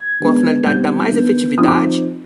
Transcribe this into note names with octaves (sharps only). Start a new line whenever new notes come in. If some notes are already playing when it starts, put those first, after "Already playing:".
Already playing: G#6
D#3 G#3 B3 D4
B2 G3 C4 D#4 G6
D#3 B3 D4
F3 C4 D#4 D#6
D6